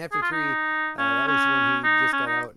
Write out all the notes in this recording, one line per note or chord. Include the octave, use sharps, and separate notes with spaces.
G#4
F4
D#4
C#4
C#4
D#4
C#4
D#4